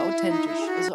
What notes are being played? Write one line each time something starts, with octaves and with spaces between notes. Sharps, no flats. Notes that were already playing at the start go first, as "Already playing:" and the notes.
Already playing: E4
D#4
E4
G#4
F#4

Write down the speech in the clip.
authentisch? Also